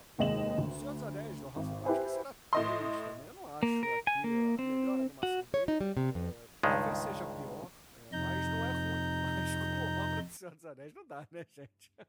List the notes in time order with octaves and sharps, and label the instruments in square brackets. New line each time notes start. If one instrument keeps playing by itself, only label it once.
[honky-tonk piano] F1 D#2 G#3 D#5 E7 F#7
D2
G#1
E4 G4 B4 C5 G#5
A2 D#5 C6
[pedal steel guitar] A#3
A#4
G#5
A#3
C4
F#4
[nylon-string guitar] C#5
D#4
G3
C3
F2
[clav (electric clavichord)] C#2 G2 D#3 G#3
[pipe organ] F2 C3 D#4 A#5 G6